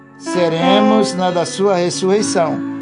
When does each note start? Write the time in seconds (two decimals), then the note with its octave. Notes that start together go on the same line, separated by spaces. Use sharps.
0.27 E4
0.60 C4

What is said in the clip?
seremos na da sua ressurreição.